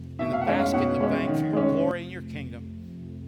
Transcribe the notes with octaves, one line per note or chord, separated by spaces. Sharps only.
B2 E5
F5
F#5
G#3 C#4 F5
F5
B2 F#5
G#3 C#4
D#3
G#3 C#4